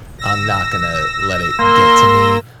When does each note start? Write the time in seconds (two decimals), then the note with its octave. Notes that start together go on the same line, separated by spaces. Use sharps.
0.19 E6 A#6
1.59 A#3 C6